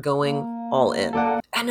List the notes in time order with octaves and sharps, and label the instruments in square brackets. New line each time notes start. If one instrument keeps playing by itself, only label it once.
[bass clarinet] A#3
[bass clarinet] A#3 [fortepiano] A4 D5 F#5